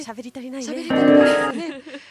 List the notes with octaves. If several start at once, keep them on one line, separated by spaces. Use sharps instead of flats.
D#3 C4 D4
D3
G#4 A#4